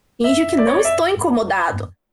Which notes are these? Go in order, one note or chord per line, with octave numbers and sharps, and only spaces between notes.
E5
D5
C#5
D5
E5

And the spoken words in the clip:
Finge que não estou incomodado.